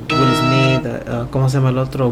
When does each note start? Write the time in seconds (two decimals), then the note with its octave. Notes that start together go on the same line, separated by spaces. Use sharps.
0.10 D#3 A#4 E5 E6